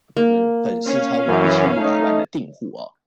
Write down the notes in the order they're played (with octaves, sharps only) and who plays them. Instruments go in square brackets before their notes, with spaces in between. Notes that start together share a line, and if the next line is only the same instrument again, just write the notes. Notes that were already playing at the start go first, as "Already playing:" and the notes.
[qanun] A#3
[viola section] C#4 F5
[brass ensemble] F#2 E3
A3 D#4